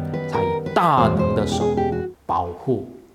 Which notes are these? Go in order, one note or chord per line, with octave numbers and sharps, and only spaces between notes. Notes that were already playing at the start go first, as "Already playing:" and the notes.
Already playing: F#2 D#3 G3 B3
B4
A#4
B4
E2 B2 G#3 C#4 C5
C5
B4
G4
G#4
G4
F#4